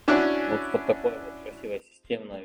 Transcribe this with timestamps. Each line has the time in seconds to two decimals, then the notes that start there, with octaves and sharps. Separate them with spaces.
0.08 C#4 D4 E4 F#4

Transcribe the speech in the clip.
там вот, вот такое вот красивое системное